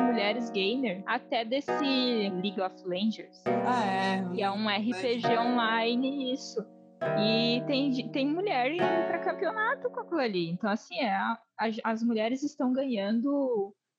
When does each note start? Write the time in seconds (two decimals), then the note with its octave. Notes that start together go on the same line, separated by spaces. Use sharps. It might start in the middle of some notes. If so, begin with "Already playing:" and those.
Already playing: F#3 A#3 D#4
1.68 F#3 B3 D#4 G#4
3.46 B2 G3 A#3
5.23 F#3 A#3 D#4
7.01 D#3 G3 C4 E4
8.79 F#3 A3 C#4 F#4